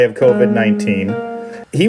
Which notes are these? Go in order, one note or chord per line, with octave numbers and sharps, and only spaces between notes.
A#3
G#3
A#3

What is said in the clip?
of COVID 19. He